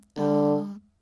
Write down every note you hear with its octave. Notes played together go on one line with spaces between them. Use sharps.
D3